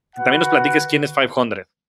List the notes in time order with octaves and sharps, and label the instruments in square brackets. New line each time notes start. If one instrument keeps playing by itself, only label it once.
[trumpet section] F#4 B4 F#5